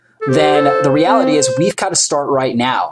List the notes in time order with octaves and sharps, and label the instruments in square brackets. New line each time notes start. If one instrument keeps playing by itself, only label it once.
[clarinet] A4
[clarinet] G4 [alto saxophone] C5
[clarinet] A4
C4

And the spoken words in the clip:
then the reality is we've got to start right now.